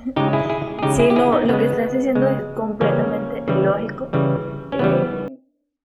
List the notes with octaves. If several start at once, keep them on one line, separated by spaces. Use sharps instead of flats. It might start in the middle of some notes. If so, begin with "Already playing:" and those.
C#3 G#3 D#4 G4
E4 G#4
E4 G#4
G#4
C#3 G#3 D#4 G4
E4 G#4
G4
E4 G#4
B3 D#4
C#3 G#3 B3
C#3 G#3
C#3 E3 G3 A#3 C#4
C#3 E3 G3
C#3 E3 G3
C#4
C#3 E3 G3 B3